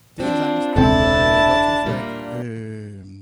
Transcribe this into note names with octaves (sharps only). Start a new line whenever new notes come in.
C4 D4 F4
E1 C#2 C4 D4 E4 A4 A5
A#2 G3 A#3 D4